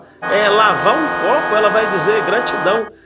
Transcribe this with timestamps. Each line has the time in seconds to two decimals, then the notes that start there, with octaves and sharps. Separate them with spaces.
0.22 F2 D#3 F3 D#5 F#5 G#5